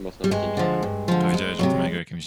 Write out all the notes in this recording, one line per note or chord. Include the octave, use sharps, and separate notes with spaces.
G3
G2 G#3
D3 F3
G2
D3 F3
D2 G#3
C3 D#3 F#3